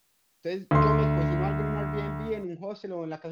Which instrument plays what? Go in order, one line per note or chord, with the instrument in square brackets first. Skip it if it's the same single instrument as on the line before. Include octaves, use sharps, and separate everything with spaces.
[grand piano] D2 C6